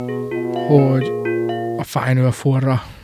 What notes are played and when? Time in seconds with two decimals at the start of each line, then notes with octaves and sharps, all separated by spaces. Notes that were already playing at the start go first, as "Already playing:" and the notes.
Already playing: B2 B4
0.09 G#4
0.31 B2 F4
0.56 F5
0.79 B4
1.01 A#2 G#4
1.25 F4
1.49 F5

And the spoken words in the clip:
hogy a Final Four-ra